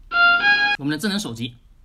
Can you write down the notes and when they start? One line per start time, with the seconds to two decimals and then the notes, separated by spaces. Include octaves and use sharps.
0.13 F5
0.42 G#5